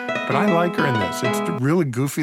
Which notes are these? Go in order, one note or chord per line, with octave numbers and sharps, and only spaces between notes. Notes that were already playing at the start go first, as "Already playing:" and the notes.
Already playing: B3 B4
E5
D#5
G#3
E5
B3
F#5
E5
G#3 E5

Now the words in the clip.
But I like her in this. It's really goofy.